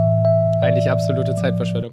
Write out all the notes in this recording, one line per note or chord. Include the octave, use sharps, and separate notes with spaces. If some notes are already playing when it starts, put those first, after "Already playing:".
Already playing: A2 E3 E5
E5
A2 E3 D5
A2 F3